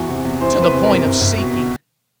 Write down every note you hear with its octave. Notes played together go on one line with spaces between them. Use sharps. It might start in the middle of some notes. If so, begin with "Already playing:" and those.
Already playing: E2 E3 F#4
C3
E2
E3 C5
E2 C5
B4
C3
A#4
E2
C2
C2
B2
B2